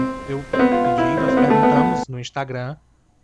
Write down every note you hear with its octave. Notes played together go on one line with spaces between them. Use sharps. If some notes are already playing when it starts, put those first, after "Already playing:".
Already playing: C4
C4
B3
F4
F4
E4
C4
C4
B3
A3
B3
B3